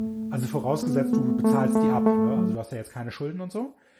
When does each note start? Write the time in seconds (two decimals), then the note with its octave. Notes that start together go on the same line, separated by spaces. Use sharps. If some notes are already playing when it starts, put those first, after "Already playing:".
Already playing: A3
0.83 B3
1.13 A3
1.45 A3
1.75 A3
2.06 A3
2.37 F#3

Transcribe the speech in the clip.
also vorausgesetzt, du bezahlst die ab, ne? Also du hast ja jetzt keine Schulden und so.